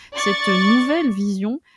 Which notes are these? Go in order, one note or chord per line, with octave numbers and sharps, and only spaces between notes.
D5 C#6 A6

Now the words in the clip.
cette nouvelle vision,